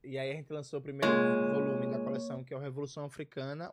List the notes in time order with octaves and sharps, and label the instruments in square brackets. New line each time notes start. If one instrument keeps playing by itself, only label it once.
[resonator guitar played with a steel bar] A#2 G#3 [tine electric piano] A#3 C#5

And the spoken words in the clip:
E aí a gente lançou o primeiro volume da coleção, que é o Revolução Africana,